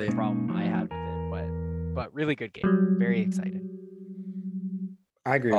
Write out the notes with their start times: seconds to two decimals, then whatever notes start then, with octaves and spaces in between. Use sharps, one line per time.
0.08 B2 G#3 A#3 C#4 D#4
0.48 F3 F#3 A3 D#4
0.91 E2 A#4 G#5 A#5
2.64 F#3 G3